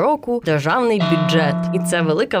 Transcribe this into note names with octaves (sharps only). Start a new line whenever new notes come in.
F3 E5